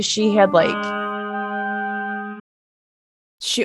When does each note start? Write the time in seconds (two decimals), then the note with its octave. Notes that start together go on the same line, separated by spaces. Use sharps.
0.21 D4
0.60 G#3 G5
1.32 G5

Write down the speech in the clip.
she had like she